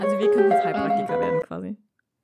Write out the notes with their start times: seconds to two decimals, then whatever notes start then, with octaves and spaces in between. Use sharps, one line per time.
0.03 C#5
0.22 G#4
0.38 G4
0.51 F5
0.77 C#4
0.90 F5
1.09 B4
1.23 B4